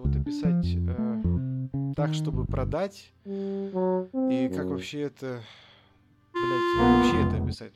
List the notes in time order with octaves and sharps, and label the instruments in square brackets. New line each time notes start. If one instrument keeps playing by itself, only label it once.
[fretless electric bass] C#2
D4
F3
F2
A3
F2
C3
C#3
D#3
G#1
G1
[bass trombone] G3
F#3
C4
F#2
[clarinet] F4
[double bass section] A#1 A#3 B3
F1 C#2